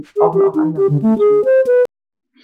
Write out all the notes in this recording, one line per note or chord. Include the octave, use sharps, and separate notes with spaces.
G#4
G4
D#4
G4
D3
A3
G#4
C5
B4